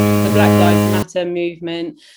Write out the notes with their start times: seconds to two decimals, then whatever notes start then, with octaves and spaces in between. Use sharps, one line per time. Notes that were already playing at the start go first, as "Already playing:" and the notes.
Already playing: G#2
0.33 G#2